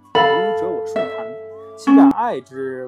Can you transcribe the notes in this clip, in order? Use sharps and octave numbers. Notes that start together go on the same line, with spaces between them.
A4 F5 B5
E5
C#4